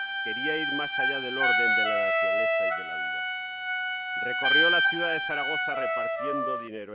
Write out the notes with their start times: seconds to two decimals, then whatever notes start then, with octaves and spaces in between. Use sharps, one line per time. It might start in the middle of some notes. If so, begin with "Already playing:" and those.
Already playing: G5
1.00 G5
1.43 F#5
1.85 E5
2.71 F#5
4.44 G5
4.87 G5
5.31 F#5
5.74 E5
6.17 D5